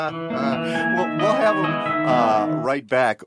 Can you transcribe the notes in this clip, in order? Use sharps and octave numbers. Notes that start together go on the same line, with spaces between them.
E3
A#3 E4
E3
A#3 E4 G#5
D#3 E5
G#3 B3 E4 D#5
D#3 C#5
G#3 B3 E4 D#5
D#3 E5
G#3 B3 E4
D#3